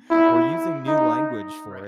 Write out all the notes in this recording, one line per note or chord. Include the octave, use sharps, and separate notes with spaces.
E4
D#4